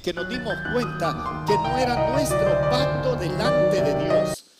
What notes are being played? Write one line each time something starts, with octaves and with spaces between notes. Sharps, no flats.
F#3 F#6
D#2 A6
F#3 G6
D#2 F#6
F#3 D#6
D#2
D6
D#2
C6
D#2
C2 A#5
C2 G5
C2 F#5
C2 D#5
D2 D#5
F#3 D5
D2 C5
D2 D5
D#2 C5
D#2
D#2
F#3
D#3 D5
F#3
C3
D#3
F#3 D#5